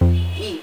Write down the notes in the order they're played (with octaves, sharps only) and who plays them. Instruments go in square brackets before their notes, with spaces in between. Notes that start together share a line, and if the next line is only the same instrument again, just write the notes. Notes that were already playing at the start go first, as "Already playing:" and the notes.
[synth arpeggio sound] F2